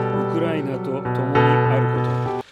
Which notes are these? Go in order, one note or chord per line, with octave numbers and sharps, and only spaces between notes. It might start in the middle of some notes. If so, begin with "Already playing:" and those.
Already playing: B2 G3 A4
G3
F#3
F#3
B2
B2 A4
B2
B2
B2 G4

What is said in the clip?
ウクライナと共にあること。